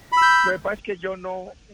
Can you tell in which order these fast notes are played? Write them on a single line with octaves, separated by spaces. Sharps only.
B5 E6 G6